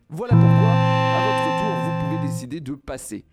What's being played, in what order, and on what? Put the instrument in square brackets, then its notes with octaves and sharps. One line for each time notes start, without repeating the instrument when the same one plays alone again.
[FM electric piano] A#2 E3 [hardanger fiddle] C4 A5